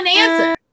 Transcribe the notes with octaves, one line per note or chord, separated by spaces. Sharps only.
E4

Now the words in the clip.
an answer